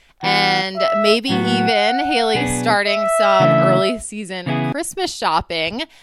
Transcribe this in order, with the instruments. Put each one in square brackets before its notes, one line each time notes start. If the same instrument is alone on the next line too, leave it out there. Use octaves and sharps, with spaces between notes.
[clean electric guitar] E3 B3 F#4 [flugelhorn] F#5
[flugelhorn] E5
[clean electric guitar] A2 F#3 B3 F#4 [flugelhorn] F#5
[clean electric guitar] B2 F#3 B3 D4 G#4
[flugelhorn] E5
[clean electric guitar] C#3 E3 A3 D4
C#3 E3 B3 E4 G#4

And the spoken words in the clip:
and maybe even Haley starting some early season Christmas shopping.